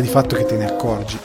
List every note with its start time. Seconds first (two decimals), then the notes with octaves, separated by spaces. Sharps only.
0.08 C4 B4
0.28 D#4
0.35 C5
0.49 D#4
0.63 F5
0.70 B4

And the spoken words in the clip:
di fatto che te ne accorgi